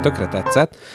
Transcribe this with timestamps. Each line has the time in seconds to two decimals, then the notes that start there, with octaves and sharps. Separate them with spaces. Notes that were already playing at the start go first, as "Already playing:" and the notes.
Already playing: F1 F2 C#3
0.46 C5